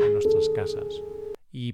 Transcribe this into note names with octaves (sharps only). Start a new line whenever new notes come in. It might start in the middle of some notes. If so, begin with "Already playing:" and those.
Already playing: G#4
A4